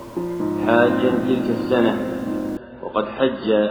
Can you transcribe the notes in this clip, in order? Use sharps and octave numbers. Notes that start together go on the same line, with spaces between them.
F3
G#2
G#2
C4
F3
G#2
G#2
C4
F3
G#2